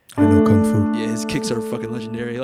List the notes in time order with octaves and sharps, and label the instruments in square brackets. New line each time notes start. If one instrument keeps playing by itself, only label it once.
[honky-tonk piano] A3 D4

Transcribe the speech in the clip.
I know kung fu. Yeah, his kicks are fucking legendary.